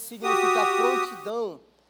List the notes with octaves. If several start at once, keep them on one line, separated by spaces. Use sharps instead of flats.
F#4 G4 D#6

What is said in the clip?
significar prontidão